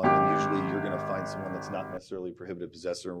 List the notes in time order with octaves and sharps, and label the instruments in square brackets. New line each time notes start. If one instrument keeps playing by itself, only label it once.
[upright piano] G#1 G4 D6